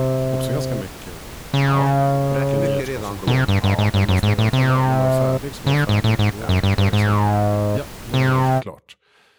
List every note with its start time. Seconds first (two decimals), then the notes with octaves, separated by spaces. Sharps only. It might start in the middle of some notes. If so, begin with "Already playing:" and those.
Already playing: C3
1.54 C#3
3.27 B2
3.34 C3
3.48 G2
3.64 G2
3.79 G#2
3.94 G2
4.09 F#2
4.23 G#2
4.38 A2
4.53 C3
5.66 C#3
5.74 D3
5.89 G#2
6.04 A2
6.19 G#2
6.49 F#2
6.63 G2
6.78 G2
6.93 G#2
8.14 C3